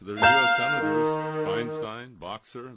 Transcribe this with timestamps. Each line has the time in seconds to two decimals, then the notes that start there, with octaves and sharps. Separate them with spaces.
0.22 F5 A#5 G6 E7
0.78 D#3